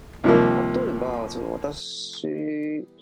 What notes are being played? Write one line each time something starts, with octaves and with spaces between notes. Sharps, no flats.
D#2 C3 F3 G3 A#3